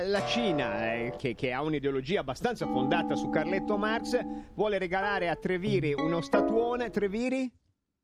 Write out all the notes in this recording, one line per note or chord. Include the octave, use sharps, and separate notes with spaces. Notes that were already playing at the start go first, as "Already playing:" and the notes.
B2 D3 E3 A#3
A3 D4 D#4 B4 G5 G#5
A4
C#3
C#4 C#6 B6
C#4 E4 F4 G#4 B4 D#5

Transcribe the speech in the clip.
Eh, la Cina, eh, che, che, ha un'ideologia abbastanza fondata su Carletto Marx, vuole regalare a Treviri uno statuone. Treviri?